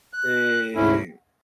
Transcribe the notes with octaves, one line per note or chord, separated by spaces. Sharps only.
F#6
D2 G#2 C3 C#4 E4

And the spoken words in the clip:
Eh,